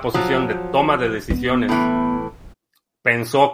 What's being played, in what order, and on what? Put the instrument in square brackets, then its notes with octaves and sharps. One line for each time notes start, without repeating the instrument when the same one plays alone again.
[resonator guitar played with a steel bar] F3 F#3
[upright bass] B3
[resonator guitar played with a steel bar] A2 E3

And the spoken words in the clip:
posición de toma de decisiones pensó